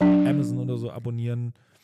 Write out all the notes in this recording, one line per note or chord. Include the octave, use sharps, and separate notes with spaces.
F#3 D4